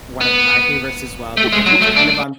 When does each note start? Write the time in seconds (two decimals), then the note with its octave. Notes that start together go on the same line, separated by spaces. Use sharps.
0.21 B3
1.37 A3
1.52 G#3
1.66 F#3
1.82 A3
1.96 D4